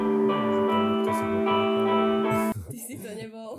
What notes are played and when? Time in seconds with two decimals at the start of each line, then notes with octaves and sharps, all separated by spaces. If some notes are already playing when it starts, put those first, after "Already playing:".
Already playing: D3 A3 G4 B4
0.29 D3 A3 G4 B4 D5
0.68 A3 E4 G4
1.07 A3 E4 G4
1.46 A3 E4 G4
1.86 A3 E4 G4
2.24 A2 A3 E4 A4